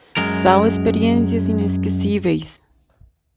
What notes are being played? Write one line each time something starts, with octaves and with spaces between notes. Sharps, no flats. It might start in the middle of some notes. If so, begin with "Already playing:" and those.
F#2 G#3 A#4